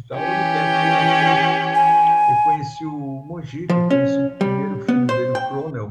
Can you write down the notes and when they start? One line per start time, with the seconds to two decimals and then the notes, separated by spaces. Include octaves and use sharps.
0.14 E3 C#4 G4
1.75 G#5
3.70 F3
3.90 C#4
4.41 G3
4.88 B3
5.09 C5
5.35 G5